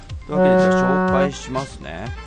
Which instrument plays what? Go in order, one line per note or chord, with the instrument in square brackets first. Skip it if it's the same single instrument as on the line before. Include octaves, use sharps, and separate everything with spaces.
[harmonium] F#3